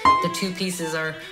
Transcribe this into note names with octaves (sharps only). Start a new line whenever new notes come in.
C6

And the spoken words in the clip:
the two pieces are